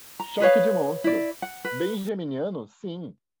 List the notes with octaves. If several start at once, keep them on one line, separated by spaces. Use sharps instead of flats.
A#5
G#4 B4 C#5 F5
E4 D5
F#5
B4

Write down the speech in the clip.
Choque de monstro. Benjaminiano, sim.